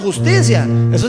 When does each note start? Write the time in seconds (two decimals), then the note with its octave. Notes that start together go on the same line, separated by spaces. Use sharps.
0.14 A#2
0.60 A#2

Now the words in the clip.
justicia, eso